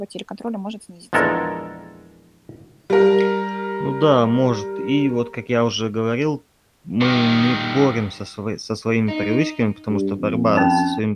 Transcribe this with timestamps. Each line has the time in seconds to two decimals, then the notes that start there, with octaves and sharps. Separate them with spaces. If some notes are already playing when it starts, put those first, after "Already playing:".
1.13 A#1 E2 G#3 A4 A#4
2.90 G3 A#4
7.01 G2 D#3
9.08 D#4
9.90 G2
10.18 F2
10.55 C#4 D#4 B5